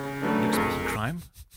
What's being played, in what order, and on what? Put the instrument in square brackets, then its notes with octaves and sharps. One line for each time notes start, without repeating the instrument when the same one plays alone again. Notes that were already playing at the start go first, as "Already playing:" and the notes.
Already playing: [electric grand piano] C#3
[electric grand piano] F#3 A3 D4 [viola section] A4 B4
[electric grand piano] F2 [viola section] G#4 A#4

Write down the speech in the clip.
Glücksbärchen Crime?